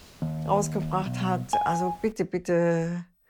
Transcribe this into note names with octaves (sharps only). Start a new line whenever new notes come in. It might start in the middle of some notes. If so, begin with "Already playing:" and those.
D#2
B1
G#5